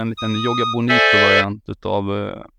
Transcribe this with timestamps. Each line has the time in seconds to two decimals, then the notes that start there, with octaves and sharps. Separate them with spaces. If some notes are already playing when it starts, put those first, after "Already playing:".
0.17 D#6
0.89 A4 C5 D5 E5 G#5